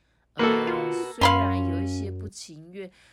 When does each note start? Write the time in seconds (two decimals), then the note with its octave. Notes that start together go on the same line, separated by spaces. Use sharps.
0.39 A#3 F#4 A4 B4
0.67 F4
1.21 F#2 C#4 F5 B5 C6